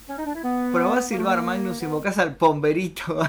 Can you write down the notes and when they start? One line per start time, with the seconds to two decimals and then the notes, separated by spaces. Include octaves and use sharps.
0.09 C#4
0.18 D#4
0.26 D4
0.35 E4
0.43 B3
1.12 A#3
1.18 A3
1.27 A#3
1.80 B3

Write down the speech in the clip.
Probá a silbar, Magnus, y invocás al pomberito.